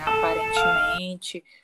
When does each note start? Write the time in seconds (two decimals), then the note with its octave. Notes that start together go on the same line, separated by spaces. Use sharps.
0.07 A4
0.57 F5